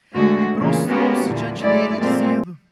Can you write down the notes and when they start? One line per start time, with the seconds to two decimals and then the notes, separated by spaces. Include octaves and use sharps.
0.14 D2 D3 G#3 A3 F#4
0.59 A#2 C#3 E3
0.88 G#3 A#3 B3 C#4 F#4 G4
1.25 E2 A#2 D3 E3
1.60 F#2 A2 G#3 E4 D5
1.97 A#2 G#3 A3 C4